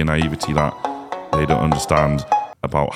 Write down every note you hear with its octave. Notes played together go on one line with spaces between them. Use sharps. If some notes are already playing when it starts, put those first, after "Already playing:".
E4
F#4
B5
C#3
F#3
C#5
F#5
G3
D#5
G#5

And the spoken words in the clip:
a naivety that they don't understand about